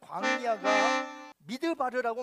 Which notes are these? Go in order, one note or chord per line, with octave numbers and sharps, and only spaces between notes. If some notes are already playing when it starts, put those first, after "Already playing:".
C4 D4
C4 D4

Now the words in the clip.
광야가 미드바르라고